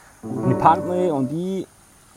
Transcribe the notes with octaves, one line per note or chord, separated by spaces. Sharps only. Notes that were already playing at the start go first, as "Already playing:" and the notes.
A2
C3
A2
F#3
G2